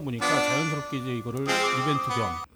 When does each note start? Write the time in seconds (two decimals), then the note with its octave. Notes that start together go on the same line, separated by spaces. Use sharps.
0.21 F3 B3 D4 D6
1.46 F3 G#3 C4 D#6
1.63 D6
1.79 D6
1.95 D#6
2.10 B3